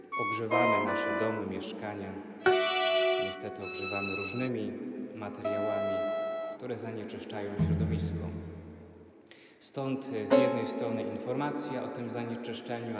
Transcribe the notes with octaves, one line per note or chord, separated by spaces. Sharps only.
C#6
E4 C5 D#5 A#5 C6
B4 D5
F#4 E5 D6 F#6
E6
E5
F2 D#3 E3 G#3
A3 C4 C#4 C#5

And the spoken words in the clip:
ogrzewamy nasze domy, mieszkania. Niestety ogrzewamy różnymi materiałami, które zanieczyszczają środowisko. Stąd z jednej strony informacja o tym zanieczyszczeniu,